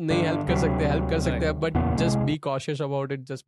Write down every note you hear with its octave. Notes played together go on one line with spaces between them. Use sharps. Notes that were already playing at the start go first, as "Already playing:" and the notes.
G2 D3
D2 C3 F#3 G3
E2 A#2 C#3 B3
C2 G#3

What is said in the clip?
नहीं हेल्प कर सकते हेल्प कर सकते हैं but just be cautious about it just